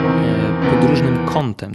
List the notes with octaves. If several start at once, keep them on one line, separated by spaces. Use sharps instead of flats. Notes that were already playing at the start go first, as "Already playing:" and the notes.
Already playing: E2 C3 D#3 C4
E2 C3 D#3 B3